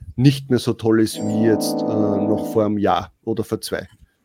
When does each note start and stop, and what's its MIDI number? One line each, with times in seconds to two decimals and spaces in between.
1.15 2.64 52
1.15 2.64 57
1.15 2.64 59
1.15 2.64 60
1.15 2.64 62
1.15 2.64 63